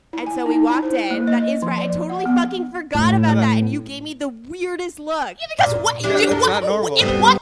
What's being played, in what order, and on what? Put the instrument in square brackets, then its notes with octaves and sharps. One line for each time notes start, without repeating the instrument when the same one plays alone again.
[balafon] E4
G#5
D#4
E4
C5
A#3
D#5
F3
D5
F#5
B3
[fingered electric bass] A2
[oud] A#2
D4 E4 G4
A4 A#4
G3 B3 C4